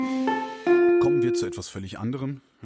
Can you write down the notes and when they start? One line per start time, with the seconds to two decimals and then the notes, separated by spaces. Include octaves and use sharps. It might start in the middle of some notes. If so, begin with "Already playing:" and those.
Already playing: C4
0.27 A4
0.67 F4